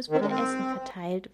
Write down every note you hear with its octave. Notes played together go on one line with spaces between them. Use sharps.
D#3
G#3
C4